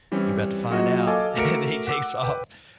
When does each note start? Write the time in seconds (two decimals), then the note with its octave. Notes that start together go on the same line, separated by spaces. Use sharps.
0.11 E3 G3 C4 C#4
0.70 F#3 A#3 F4 F#4 G#4 D#5
1.07 A4 D#5 F5 G#5 A5 D6
1.36 A3 F#4 A#4 C#7 D7
1.87 F#5 D6 E6
2.23 B4 G5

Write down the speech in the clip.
You about to find out. and then he takes off.